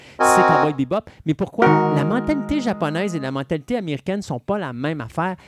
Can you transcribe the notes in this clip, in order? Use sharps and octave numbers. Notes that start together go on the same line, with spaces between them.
C4 F#4 A#4 D#5 G#5
D#3 G#3 F#4 A#4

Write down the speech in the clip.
c'est Cowboy Bebop. Mais pourquoi? La mentalité japonaise et la mentalité américaine sont pas la même affaire.